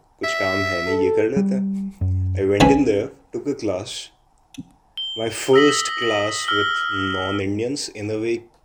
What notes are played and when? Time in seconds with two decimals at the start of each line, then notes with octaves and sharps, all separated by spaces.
0.24 E5
0.86 A4
1.36 G3
2.01 F#2
2.60 C#2 E3 C4 C#5 G#5 B5
4.97 G7
5.53 D#6 E6 A#6 B6 F#7
6.02 F#7
6.48 E6 F6 G7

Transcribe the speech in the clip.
कुछ काम है नहीं ये कर लेते हैं। I went in there took a class my first class with non Indians in a way